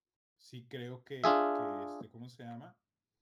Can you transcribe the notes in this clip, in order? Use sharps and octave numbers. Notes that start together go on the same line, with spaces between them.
D4 F4 G#4 E5